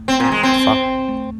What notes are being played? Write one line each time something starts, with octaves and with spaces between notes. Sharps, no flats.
C4
A#2
G#3
C4